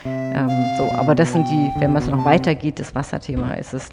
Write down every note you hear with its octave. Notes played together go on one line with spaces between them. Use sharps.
C3 E5
F5
C3
B2
A5
G5
D3
C3
B2
C3
A5